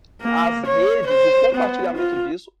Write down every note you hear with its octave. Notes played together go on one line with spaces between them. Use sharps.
A#3
C#5
C5
B3
F4